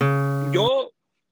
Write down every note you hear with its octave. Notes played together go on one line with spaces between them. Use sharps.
C#3